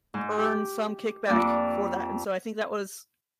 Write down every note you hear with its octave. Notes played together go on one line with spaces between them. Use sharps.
G#2
G4
F2 A#3 D4 D5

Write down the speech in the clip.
earn some kickback for that. And so I think that was